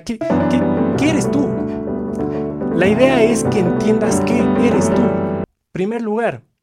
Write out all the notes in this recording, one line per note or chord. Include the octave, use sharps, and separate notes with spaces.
E4
F#2 E3 B3 D4
B3 D4
G3 B3
A3 C4
C2 B2 G3 B3
G3
A3
D2 D3
G3 B3
A3
A3
D2 D3 A3
A3
A3
G3 B3
A3 C4
C2 C3 E3 A3 C4
C4 E4
D4 F#4
C4 E4
A3 C4
C2 B2 G3 B3
A3
G3 B3
A3
A3
F#2 D3 G3
A3
G3 B3
A3 C4
F#2 E3 G3 B3
A3
G3
G3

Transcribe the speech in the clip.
¿Qué, qué, ¿Qué eres tú? La idea es que entiendas qué eres tú, primer lugar,